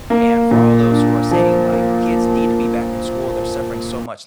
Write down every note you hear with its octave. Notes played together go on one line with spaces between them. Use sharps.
A#3
A#2
D4
F3
A#3